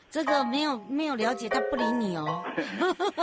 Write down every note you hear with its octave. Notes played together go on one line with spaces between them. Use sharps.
D5 E5 G#5 C6 C#6 D#6
G4 A#4 F5
G#4 A4 C5 C#5 E5 F#5
E4 D#5 A5 C#6
F5 A5 C6 C#6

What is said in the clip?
这个没有没有了解，他不理你哦。